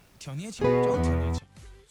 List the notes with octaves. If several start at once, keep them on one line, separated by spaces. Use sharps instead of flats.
B2 G#4 B4
E2 B3